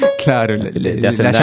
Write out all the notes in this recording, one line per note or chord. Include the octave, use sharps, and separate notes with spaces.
C#5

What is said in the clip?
Claro, la, Te- te la- hacen la daño.